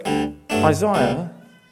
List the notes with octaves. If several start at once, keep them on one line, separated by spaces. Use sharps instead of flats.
D2 D3 G3
G2 F#3 A3 D4
C#2 B2 G3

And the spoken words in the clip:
Isaiah,